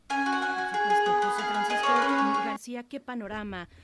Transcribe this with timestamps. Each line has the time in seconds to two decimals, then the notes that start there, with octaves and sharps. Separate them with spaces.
0.10 C#4 G#5
0.26 F#4
0.33 F#5
0.42 C#4 G#5
0.58 F#4
0.74 G#4
0.90 G#4
1.06 B3
1.22 B3
1.38 G#4 F5
1.54 G#4
1.70 G#4 D#5
1.83 A#3 C#5
1.96 B4
2.02 C#4
2.09 C#5
2.18 G#4
2.34 C#4